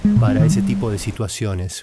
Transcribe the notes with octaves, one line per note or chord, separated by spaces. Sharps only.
G#3
A#2
C4
D#3
G3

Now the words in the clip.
para ese tipo de situaciones?